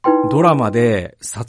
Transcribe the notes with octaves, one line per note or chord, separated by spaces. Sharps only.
D#4 E4 B4 G5 C6